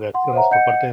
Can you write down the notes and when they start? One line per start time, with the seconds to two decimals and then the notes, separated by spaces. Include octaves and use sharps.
0.14 F#5 C6
0.33 C5 C#5 E5 F#5 A#5
0.51 D#5 F#5 G6 C#7